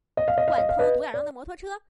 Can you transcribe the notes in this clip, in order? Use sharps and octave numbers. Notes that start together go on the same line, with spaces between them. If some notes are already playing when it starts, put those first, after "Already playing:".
D#5
F5
D#5
F5
D#5
F5
B4 D#5
D5